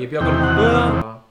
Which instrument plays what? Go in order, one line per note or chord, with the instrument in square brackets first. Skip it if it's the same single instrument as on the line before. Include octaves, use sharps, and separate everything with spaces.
[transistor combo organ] E2 C3 D#3 G5
F#5
F5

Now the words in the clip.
也不要跟女生对啊。